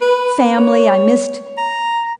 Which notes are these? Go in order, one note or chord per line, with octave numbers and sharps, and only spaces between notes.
B4
C#5
A#5